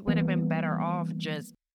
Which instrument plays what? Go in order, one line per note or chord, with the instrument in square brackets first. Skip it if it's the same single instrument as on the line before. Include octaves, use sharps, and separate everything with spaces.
[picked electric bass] E3 G3 A#3 B3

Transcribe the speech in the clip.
would have been better off just